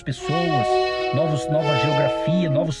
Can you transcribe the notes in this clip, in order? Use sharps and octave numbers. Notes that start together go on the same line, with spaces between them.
F#4 F#5
D#5
F#4 B4
E4
B4
E4
A4 D#5
D#5
E4
C#4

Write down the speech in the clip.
pessoas, novos, nova geografia, novos